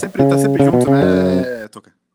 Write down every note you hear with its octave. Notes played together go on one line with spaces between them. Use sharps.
C#3
C#3
B2
C#3
F#2